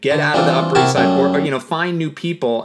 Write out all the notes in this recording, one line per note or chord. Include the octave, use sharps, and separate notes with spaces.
D3
E3 G3 C4 D4 F4
C3 E4 F#4 G4 A#4 A5
F#2 G3 A3